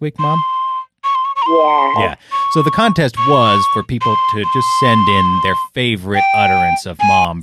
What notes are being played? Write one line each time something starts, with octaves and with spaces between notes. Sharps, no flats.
C6
C#6
C6
C#6
C#6
A#5
C6
C#6
C#6
C6
C6
G5
G#5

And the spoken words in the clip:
week, Mom? yeah. Yeah. So the contest was for people to just send in their favorite utterance of mom